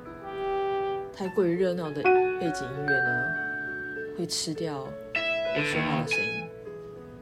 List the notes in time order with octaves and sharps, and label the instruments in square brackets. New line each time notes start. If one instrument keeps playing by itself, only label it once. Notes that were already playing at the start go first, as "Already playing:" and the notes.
[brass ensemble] G4
[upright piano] F#4 D#7
[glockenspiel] G6
[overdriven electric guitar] E5
D3
D#2
G#5